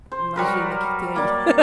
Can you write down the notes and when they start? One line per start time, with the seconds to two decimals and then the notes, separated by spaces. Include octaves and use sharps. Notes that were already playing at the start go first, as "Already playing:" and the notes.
0.12 C5
0.36 F#3 G3 A#4 B4
1.16 A#3 D5